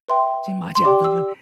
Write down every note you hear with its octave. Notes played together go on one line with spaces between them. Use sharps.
B4 E5 G5 C6
C6
G4 D5 G5 D6
E6